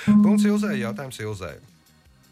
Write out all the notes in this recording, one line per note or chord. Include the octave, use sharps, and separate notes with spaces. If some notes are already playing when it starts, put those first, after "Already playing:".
G#3